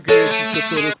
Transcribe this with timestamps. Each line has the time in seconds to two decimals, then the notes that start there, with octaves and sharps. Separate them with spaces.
0.08 G#3 A4 C#5
0.31 A3
0.54 A3
0.77 G#3